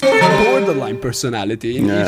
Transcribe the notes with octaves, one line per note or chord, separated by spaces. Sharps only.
C4
A4
F3
G3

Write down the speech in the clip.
borderline personality in yeah.